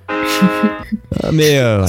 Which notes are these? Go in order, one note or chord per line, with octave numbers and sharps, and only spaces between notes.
G#3 C4 D#4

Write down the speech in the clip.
Ah, Mais euh, voilà.